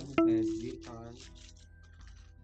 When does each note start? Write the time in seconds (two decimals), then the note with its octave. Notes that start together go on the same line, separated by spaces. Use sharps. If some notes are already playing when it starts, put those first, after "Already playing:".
0.18 E4